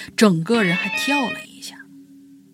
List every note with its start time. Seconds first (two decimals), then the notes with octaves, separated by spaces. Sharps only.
0.55 F#4
0.64 C#5
0.74 A4
0.84 A5
0.94 D#5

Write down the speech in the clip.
整个人还跳了一下。